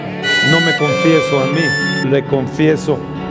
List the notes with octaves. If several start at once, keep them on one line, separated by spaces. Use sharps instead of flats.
F#6 B6
C5 D6
A6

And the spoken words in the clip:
No me confieso a mí, le confieso